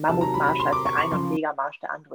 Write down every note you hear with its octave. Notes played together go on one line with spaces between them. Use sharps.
C3 D#3 F#3 A5
A#5
B5
B5
C6
D6
C#6
C#6
C#3 F3 C6